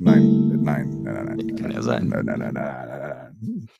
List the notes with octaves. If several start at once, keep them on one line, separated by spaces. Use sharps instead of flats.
D3 G3 A3 A#3 E4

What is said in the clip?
Nein, nein, nein, nein, nein. Kann ja sein. Nein, nein, nein, nein, nein, nein.